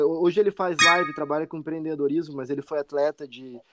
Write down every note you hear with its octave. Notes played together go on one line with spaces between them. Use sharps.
D#6 G#6 A#6 C#7